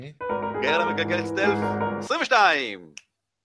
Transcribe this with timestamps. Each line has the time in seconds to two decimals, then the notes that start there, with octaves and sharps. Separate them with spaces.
0.21 B4
0.29 G#1 A#4
0.42 A#4
0.49 G#1
0.54 G#4
0.67 G#1 A#4
0.86 G#2
1.05 E3
1.24 E3
1.43 G#2 G#4
1.62 G#1 A#4
1.81 G1 A#4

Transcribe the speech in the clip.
גרלה מגלגלת סטלף, 22!